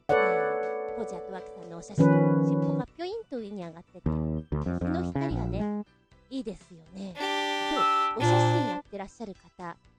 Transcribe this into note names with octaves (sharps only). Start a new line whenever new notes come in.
A4 B4 C#5 D5 F#5
D#3 F3 C#4 B4
D#2
D2
F2
F2
C#3
A#1
G#3
D4 G4
E6
A#2 D4 C5